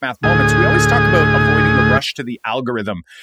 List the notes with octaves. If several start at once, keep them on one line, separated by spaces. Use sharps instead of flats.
D2 A2 G#4 G#5 D#6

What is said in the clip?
Math Moments, we always talk about avoiding the rush to the algorithm